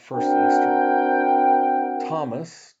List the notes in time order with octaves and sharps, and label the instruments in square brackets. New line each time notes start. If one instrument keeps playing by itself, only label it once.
[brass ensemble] C4 D4 F#4 A#4 F#5 G5